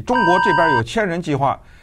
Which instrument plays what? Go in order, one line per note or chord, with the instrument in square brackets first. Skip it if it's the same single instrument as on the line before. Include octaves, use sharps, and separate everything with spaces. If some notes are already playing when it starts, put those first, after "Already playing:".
[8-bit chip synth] A#5 B5 G6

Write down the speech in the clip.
中国这边有千人计划，